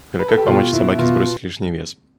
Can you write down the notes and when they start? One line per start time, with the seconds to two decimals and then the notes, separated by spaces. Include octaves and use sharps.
0.19 B4
0.29 A4
0.37 G4
0.46 B2 F4
0.73 B2 E4
0.98 B2 F4